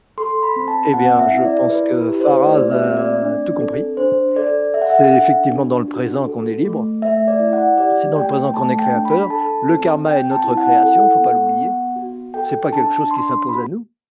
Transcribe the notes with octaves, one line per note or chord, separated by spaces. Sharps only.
A4 C6
B5
C4
A5
C4 F#5
E5
E4
D5
E4 B4
B4
G4
C5
A3 D5
E5
C4
D5
D4
A4
D4 C5
A4 D5
A4 E5
F#5
E5
F#5
D4
D4
F#4
A4
A3
A3 E5
D5
E4
F#5
G4 D5
A3 G5
A3 A5
G5
D4
B5
A4 A5
C4
C4 G5
A5
E4
F#5
A4 F#5
B3
B3
F#4
A4 G5
D4 A5
D4 C6
F#4 B5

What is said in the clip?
Eh bien, je pense que Faraz a tout compris. C'est effectivement dans le présent qu'on est libre. C'est dans le présent qu'on est créateur. Le karma est notre création, il ne faut pas l'oublier. Ce n'est pas quelque chose qui s'impose à nous.